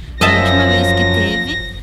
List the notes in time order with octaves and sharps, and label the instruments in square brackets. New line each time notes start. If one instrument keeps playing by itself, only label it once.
[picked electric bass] F#2 [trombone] F3 [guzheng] D#5 E5 A5 [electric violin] A#6